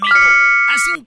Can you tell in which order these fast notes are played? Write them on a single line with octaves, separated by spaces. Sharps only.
D6 B6 F6 C#7